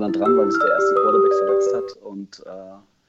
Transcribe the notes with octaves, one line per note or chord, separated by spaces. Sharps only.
E4
G4 E6
E4
F6
D5 E6
G4
B4 D#6
G4
D5
G4
B4